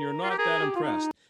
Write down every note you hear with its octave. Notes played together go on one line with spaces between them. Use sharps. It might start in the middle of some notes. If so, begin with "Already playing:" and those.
Already playing: A#4
F4
G4
G#4 A#4
G4
F4
D#4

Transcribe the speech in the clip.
you're not that impressed.